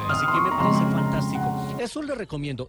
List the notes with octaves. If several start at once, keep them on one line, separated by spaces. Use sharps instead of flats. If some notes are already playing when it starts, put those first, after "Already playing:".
Already playing: F#2 D#3 C6 D#6
F6
C6
C#6
A#5
F2 C#3 G#3 C6
A#5
F#5